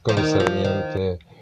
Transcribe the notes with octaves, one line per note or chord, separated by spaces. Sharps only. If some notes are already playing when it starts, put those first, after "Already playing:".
F3
D#3
F3
D#3